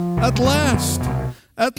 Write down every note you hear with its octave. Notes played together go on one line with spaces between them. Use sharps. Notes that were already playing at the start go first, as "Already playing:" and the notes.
Already playing: F3
C2 C3
G#3
F2 D3 G3
G#3
B3
F2 D3
B2
C2